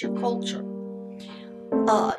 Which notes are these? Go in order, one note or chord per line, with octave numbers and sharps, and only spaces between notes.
G3 A#3
A3 C4